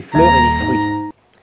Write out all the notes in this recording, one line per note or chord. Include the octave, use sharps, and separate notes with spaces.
D#1 E5 A#5 G#6
G#2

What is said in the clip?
fleurs et des fruits.